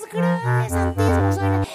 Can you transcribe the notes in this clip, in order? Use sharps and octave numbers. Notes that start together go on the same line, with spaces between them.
F3
B2
F2
G2
F2
G2
G2